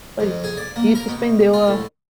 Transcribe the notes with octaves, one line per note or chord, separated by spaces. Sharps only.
F2
G#4
D5
A#3
A#4
B2
F4
A2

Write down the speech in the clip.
Só isso. E suspendeu a,